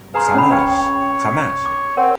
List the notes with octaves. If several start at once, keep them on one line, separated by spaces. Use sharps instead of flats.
G#4 B4 F5 A#5 C6
C#4 C#5 B5
B4 C#5 F5 G5
D6
C4 A#4 C#5 F#5